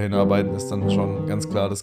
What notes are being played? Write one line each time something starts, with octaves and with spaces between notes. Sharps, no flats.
D#3 G3 B3
C3
D#3 G3 B3
D#3
F#3 A3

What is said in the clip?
hinarbeiten, ist dann schon ganz klar das